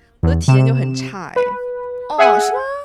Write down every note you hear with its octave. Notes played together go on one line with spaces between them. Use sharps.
E2
C3 E7
B4
G#4 E5 F#5 G#5